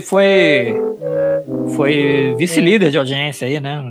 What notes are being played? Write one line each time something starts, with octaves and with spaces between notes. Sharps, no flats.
G4 D5
G#3 B3 G4 A4
D#3 B4 C#5
C3 B3 D#4
E3 G4 A4
E3 B4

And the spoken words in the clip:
Foi, foi vice-líder de audiência aí, né?